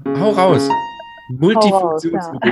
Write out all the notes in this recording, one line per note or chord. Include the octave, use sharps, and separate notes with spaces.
C#3
C#3
A#5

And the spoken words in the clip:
hau raus. Multifunktionsmittel.